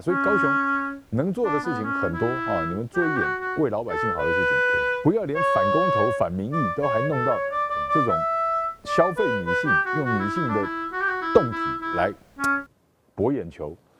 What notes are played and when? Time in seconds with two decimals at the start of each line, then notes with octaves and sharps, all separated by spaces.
0.09 C#4
1.44 D4
1.64 B3
1.84 C#4
2.13 E4
2.95 G4
3.01 F#4
3.16 G4
3.21 F#4
3.40 F#4
3.90 A4
4.19 B4
5.36 C#5
6.53 D5
6.83 C#5
7.12 A4
7.31 C#5
7.51 D5
7.71 D5
7.89 D5
8.09 E5
8.87 D5
9.17 B4
9.46 B4
9.66 G4
9.86 F#4
10.05 F#4
10.19 E4
10.34 E4
10.48 D4
10.63 E4
10.92 F#4
11.00 G4
11.07 F#4
11.22 E4
11.51 E4
11.81 E4
12.39 C#4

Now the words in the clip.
所以高雄能做的事情很多啊，你们做一点为老百姓好的事情，不要连反公投、反民意都还弄到这种消费女性，用女性的动体来博眼球。